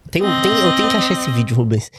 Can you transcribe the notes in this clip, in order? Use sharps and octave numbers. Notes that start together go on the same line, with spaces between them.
C4 D#5